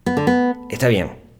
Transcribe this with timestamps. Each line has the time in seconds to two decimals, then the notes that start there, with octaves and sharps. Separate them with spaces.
0.06 B3
0.17 D3
0.27 B3